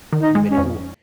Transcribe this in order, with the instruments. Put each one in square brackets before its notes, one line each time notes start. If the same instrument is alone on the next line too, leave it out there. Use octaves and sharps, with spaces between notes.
[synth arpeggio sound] D#3
[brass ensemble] D#4
[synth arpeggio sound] G#3
[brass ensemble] C#4
[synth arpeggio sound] F2